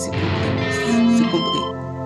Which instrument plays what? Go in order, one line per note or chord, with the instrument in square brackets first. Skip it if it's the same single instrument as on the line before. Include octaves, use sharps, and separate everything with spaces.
[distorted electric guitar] G2 A#2
G#4 F5
A#3
C6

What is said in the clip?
se cumprir, se cumprir.